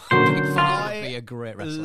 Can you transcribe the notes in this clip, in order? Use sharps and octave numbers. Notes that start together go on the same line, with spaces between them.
D3 F#3 A#3 C#4 F#4 C5
F4